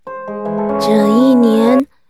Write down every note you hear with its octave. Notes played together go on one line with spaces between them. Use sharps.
C5
G#3
E3
A4
C#4
G#5
C#4
B4
C5
C#5
C#3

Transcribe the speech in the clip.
这一年，